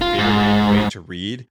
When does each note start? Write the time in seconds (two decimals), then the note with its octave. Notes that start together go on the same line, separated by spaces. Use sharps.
0.01 F4
0.18 G#2